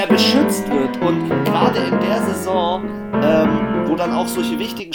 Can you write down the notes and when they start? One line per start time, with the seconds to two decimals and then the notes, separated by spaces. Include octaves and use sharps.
0.09 G#2 A3 B3
0.41 G3
0.71 B3
1.02 E3
1.31 C#3 A#3 C4
1.46 G#3 A#3
1.61 F#2 A3 B3
1.77 A#3 C4
1.92 F3 G#3 A#3
2.23 F#2
2.53 G#3
2.83 G#3
3.13 C3 G3 A3
3.44 C#2
3.74 F3
4.05 A#3
4.35 A#3